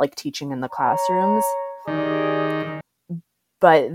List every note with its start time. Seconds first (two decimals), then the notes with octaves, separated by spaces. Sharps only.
0.72 C#5 A#5
1.87 D#3 G4 G#4 D5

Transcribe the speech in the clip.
like teaching in the classrooms but